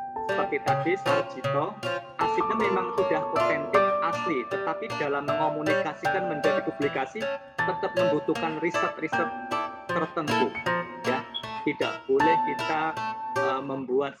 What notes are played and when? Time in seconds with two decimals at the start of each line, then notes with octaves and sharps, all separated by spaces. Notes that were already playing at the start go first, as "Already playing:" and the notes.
Already playing: G5
0.16 A4 A5
0.29 G3 A#3
0.42 G5
0.67 C#3 G5
1.06 F3 C#4 F4
1.44 C#3
1.83 F3 C#4 F4
2.21 A#3 A4 A5
2.41 D6
2.50 C#6
2.59 D4 F4 A#4 A#5
2.98 A#3 C#5 C#6
3.36 D4 F4 E5 E6
3.74 G3 D5 D6
4.13 A#3 D4
4.51 G3
4.90 A#3 D4
5.28 D3 E5 E6
5.66 G3 C#4
6.05 D3 G5 G6
6.44 G3 C#4
6.82 E3
7.21 A3 C#4
7.59 E3 A5 A6
7.97 A3 C#4
8.35 A#3
8.74 E4 A4 D5
9.12 A#3 G5 G6
9.51 E4 A4 D5
9.89 F3
10.28 A#3 E4 A4
10.55 C#7
10.66 F3 A#5 A#6
11.04 A#3 E4 A4
11.43 A3
11.81 E4 A#4
12.20 A3 A5 A6
12.59 E4 A#4
12.97 A3
13.36 C#4 G4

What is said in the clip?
seperti tadi Sarjito arsipnya memang sudah otentik asli, tetapi dalam mengomunikasikan menjadi publikasi tetap membutuhkan riset-riset tertentu. Ya, tidak boleh kita uh, membuat